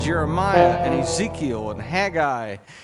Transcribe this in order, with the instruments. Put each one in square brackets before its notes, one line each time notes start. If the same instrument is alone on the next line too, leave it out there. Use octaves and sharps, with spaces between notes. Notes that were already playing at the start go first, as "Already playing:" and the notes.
Already playing: [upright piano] F1 E2
[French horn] F3
E3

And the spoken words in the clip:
Jeremiah and Ezekiel and Haggai